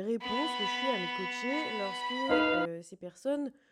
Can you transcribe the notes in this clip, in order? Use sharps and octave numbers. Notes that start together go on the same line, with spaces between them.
B3 B5
B5
D#4 B4 F5